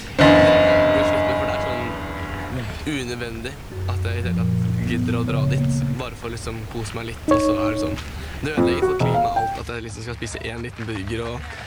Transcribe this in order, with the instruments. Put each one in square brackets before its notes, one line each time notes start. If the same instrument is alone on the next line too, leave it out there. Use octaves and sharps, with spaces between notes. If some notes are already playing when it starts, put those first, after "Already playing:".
[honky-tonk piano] F#1 E2 G2 [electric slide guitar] C5 D#5
[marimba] F#2
F3
A#2
B3
C#3
A#3
[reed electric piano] D#4 C#5
[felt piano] F2
F#4
E1
F5
G5